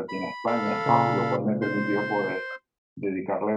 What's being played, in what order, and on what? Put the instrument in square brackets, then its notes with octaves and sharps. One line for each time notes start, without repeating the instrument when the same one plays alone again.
[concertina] B5
A4 F5 B5
[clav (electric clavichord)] A#2 C#3
[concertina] C5 C6